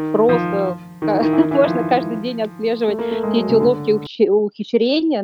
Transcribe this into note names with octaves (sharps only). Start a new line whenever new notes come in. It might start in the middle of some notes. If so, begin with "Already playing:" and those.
Already playing: D#3
F3
D#3
E3
D#3
E3
D#3
E3
F3
A3
A#3
A3
G#3
F#3
C#3
D3